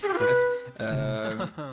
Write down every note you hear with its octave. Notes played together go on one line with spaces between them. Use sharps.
G#4
G4
F4
B4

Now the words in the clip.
bref. Euh,